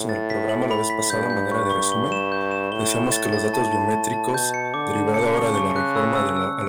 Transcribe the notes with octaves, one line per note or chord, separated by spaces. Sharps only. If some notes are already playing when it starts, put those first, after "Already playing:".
Already playing: A2
A6
B6
F#7
B5
B6
G2 G6
G6
C#6
C#6
G7
E7
G6
E7
A2 G7
E7
A6
A6
A5
A5
A5
A5
B2 G6
C#7
D3 D6
A5
C#3 C#7
C#6
C#6
F#6
E6
E6
E6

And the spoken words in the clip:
en el programa la vez pasada, manera de resumen. Decíamos que los datos biométricos, derivado ahora de la reforma al